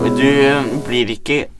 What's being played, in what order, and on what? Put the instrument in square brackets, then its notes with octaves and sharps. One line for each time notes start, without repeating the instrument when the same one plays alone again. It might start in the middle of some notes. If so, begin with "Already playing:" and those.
Already playing: [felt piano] B2 G#3 C#4 E4